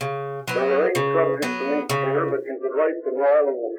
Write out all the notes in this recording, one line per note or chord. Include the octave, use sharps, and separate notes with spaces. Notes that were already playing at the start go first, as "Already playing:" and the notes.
C#3
F#3 B3
C#3
F#3 B3
C#3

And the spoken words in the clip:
There were eight subjects in each year, but you could write them all in the